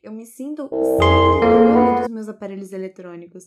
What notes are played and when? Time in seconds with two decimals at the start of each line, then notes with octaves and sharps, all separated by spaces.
0.72 C2
0.99 F2 G#4 C6
1.42 F2 A#3
1.75 B3